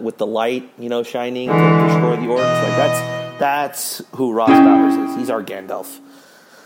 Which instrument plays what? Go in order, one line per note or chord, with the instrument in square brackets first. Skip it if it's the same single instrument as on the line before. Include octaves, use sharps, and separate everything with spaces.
[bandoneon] D3 G#3 [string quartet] E3
[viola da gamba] B2 E3 D#5
[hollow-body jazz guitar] C#4 E4 G#4 D#5 G5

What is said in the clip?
with the light, you know, shining to destroy the orcs. Like that's that's who Ross Bowers is. He's our Gandalf.